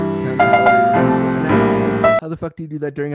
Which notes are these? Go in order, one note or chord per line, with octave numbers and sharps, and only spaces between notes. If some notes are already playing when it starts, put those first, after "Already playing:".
Already playing: G2 E3 G3 E5
A1 A2 G3 F5
F5
F5
C2 C3 F3 A3 C4
A#1 A2 G3 A#3
E5